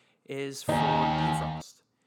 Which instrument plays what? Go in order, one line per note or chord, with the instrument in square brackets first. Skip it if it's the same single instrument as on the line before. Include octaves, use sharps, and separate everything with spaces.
[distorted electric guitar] D#2 [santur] D#4 G#5